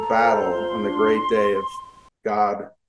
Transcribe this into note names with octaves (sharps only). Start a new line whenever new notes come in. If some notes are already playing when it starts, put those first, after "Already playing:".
Already playing: A4 A#5
C5
F4 C6
D4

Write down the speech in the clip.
battle on the great day of God